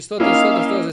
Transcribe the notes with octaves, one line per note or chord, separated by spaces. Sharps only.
A#3 C#4 D#4 E4 D#5 F5 D#6